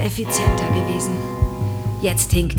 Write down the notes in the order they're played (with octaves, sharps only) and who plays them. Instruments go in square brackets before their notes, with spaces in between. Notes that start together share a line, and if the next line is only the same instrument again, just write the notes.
[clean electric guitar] B2 G3 G#3 C4 F4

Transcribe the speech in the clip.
effizienter gewesen. Jetzt hinkt